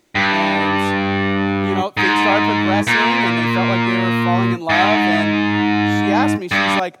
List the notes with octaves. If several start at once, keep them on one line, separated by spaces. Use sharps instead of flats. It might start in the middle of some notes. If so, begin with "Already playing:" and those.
G2
G#2
A#2
G#2
G2